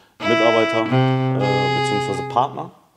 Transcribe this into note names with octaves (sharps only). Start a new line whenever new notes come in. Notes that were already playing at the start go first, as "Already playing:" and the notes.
E4
C3
G#4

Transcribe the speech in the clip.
Mitarbeiter äh, bzw. Partner